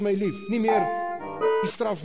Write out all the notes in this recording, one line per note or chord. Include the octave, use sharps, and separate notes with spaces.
D#6
F4 G5
G2 D#3 A#4
D#4 A4 B4 B5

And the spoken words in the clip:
my lief, nie meer u straf